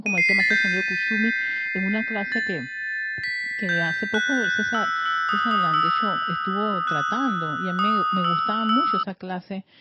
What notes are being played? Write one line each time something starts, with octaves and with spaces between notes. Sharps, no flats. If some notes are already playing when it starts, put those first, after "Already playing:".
D#7
C7
B6
A6
G6
A6
B6
G6
F#6
F#6
E6
E6
D#6
D#6
E6
F#6
D#6
E6
E6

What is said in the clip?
como decía maestro Sendio Kusumi en una clase que, que hace poco César, César de hecho, estuvo tratando y a mí me, gustaba mucho esa clase